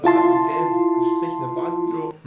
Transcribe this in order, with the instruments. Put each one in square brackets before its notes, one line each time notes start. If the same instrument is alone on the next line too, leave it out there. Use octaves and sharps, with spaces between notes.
[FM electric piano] E4 F4 A5 C6